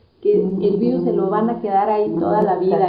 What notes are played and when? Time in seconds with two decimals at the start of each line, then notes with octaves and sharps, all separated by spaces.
0.33 F#3
0.44 G3
0.57 F3
0.63 F#3
0.82 F3
2.06 E3
2.14 F3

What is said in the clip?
que el virus se lo van a quedar ahí toda la vida.